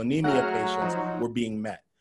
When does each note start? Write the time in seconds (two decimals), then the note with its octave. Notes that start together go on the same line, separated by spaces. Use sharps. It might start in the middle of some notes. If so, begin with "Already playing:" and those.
0.24 F#3 A3 F#4 G#4 F#5 A#5 F6
0.82 F3 D#4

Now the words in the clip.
anemia patients were being met